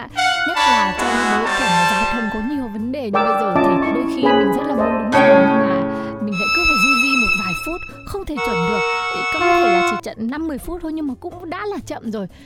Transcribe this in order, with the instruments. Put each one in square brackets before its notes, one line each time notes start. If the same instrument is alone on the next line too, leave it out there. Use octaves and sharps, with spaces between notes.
[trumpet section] F5 F#5
D4 C#5 A5 B5
G#3 B3 E4 F#4
G3 C5 A5
[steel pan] A#4 D5 G5 D6 E6
C#4 F4 D#5 E5 A5 D6
E4 C#6
C#4 G#4 B4 C5 G#5 B5
D5
C5 D#5 E5 A5
[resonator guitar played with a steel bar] A2 C#3 C#4 C#5 G5
[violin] E6
[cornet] A#4 [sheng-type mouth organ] F#5 C#6 E6
[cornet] F4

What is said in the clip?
À. Nhất là trong cái bối cảnh là giao thông có nhiều vấn đề như bây giờ thì đôi khi mình rất là muốn đúng giờ nhưng mà mình lại cứ phải du di một vài phút không thể chuẩn được. Có thể là chỉ trận 5-10 phút thôi nhưng mà cũng đã là chậm rồi.